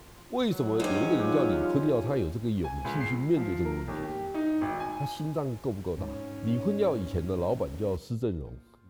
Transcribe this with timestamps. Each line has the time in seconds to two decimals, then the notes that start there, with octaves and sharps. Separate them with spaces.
0.51 F#3
0.80 E2 G#2 C#4 G4
1.20 F4 G4
2.64 G#5
2.85 C#2
3.01 C7
3.37 F3
3.65 A#4
3.88 D#2
4.03 G4
4.34 D#4
4.61 G#1
4.80 G#5
5.98 G#2 C#4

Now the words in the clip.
为什么有一个人叫李坤耀，他有这个勇气去面对这个问题？他心脏够不够大？李坤耀以前的老板叫施正荣，